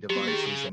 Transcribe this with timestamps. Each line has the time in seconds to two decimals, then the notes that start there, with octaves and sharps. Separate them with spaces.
0.10 F#3 G4
0.27 D#3 G#4
0.46 C#3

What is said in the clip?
devices mm-hmm.